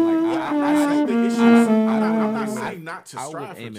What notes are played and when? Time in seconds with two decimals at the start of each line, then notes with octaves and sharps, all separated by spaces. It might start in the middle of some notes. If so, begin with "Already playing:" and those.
Already playing: E4
0.48 D4
1.09 A#3
1.38 A#3
1.69 A3